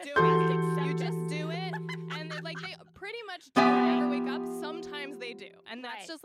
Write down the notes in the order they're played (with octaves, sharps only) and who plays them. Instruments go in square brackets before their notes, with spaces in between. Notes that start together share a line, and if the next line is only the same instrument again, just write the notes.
[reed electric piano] E3 F#4 G4 [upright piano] A4 C6 G6
[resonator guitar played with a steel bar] F3 B3 G4 E5 G#5